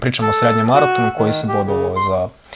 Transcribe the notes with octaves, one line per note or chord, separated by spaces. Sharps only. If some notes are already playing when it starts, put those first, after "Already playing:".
A4
F#4
D#3
G4
C#3
C6